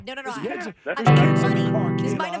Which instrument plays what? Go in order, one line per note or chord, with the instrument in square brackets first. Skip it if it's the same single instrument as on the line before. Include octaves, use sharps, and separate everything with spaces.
[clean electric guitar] B2 E3 G3 [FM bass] D3